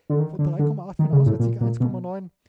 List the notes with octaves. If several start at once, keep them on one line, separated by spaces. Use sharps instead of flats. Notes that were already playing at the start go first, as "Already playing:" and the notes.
D3
D#3
D3
D3
D#3
C#3
A2
A#2
A#2
B2